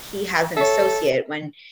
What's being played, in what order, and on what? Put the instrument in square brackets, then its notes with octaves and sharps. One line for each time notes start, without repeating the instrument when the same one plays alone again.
[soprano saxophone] A4 [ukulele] C#5 E5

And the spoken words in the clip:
He has an associate when,